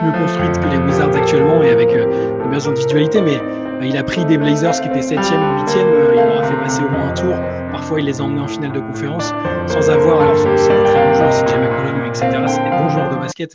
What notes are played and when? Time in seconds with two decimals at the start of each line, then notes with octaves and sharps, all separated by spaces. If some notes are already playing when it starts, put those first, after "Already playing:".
Already playing: A3 A4
0.14 F3
0.39 F2
0.64 F3
0.89 A#2 G4
1.14 A#3 A4
1.39 F3 A4
1.64 A2 A#4
1.89 C4
2.01 G4
2.15 A2
2.40 A2 A4
2.65 A2 A#4
2.90 A2 C5
3.15 D#4 D5
3.40 C4
3.65 C4
3.91 D#4
4.16 A3
4.41 A3
4.66 C4 F5
4.91 C4
5.17 G3
5.41 D3
5.67 A#3
5.92 D3
6.17 A3 F5
6.43 C3
6.68 C3
6.93 F2 D#5
7.18 C4
7.30 D#5
7.43 C4
7.69 D4
7.94 A2
8.19 A2
8.44 A2
8.69 A2
8.94 A2
9.19 D4 D5
9.45 F2 C5
9.70 A#3 C5
9.95 D3 A#4
10.20 G2 A4
10.45 A#3 G4
10.70 G3 D5
10.85 G5
10.96 C3 F5
11.20 C3 D#5
11.46 A#2
11.71 A#2
11.96 A#2
12.21 C4 F5
12.47 D3 G5
12.72 F3 F5
12.97 D4 C5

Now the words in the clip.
mieux construite que les Wizards actuellement et avec euh, de meilleures individualités, mais euh, il a pris des Blazers qui étaient septième ou huitième, euh, il leur a fait passer au moins un tour. Parfois, il les a emmenés en finale de conférence sans avoir. Alors, c'est des très bons joueurs, CJ McCollum, etc. C'est des bons joueurs de basket,